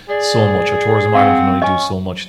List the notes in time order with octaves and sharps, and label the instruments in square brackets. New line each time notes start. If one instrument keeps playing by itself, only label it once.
[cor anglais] G#4 [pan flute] D5
[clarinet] C4 [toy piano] F5 C#6 [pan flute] F#5
[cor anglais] C#4 [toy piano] D#5 G#5 [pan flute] C#6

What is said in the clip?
so much, or Tourism Ireland can only do so much.